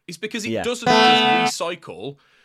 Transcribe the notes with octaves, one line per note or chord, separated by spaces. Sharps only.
A3 B3